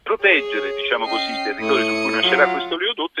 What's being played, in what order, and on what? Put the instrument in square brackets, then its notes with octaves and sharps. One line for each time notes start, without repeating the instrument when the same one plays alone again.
[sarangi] G#4 [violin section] C#5
[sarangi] C#4 [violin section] D#5 G5 C7
[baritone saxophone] A2 [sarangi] E4 [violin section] D#6 C#7
[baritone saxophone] F#3 [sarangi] F4